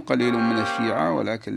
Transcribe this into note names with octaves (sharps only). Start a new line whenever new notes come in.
A#3 C4 C#4 G4 G5